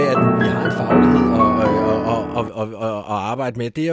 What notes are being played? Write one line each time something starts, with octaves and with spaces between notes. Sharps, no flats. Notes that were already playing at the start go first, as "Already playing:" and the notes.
Already playing: F#3 A3 D6
B2 F#3 A3 E6
G#6
F#6
E2 D3 F#3 B3 E6
D6
C#6
D3 B5